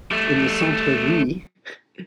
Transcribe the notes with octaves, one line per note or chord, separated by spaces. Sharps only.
G3 A3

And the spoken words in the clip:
in the centre ville